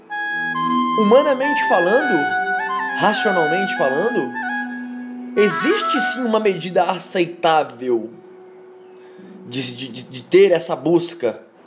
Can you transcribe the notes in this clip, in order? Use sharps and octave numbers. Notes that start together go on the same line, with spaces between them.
G#5
C6
C6
A5
G#5
G#5
F#5
F#5
F#5
A5
C6
A5
G#5
F#5
F#5
G#5
A5
F#5
G#5
F#4
E4
F#4
G#4
E5
F#5